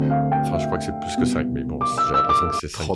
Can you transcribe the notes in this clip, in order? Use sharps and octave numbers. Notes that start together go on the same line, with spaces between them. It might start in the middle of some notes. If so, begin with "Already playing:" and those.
Already playing: D2 D3 A3 C4
F5
G5
E5
C2 B2 B3
D6
E6
E6
D6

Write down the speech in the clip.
Enfin, je crois que c'est plus que 5, mais bon, j'ai l'impression que c'est 5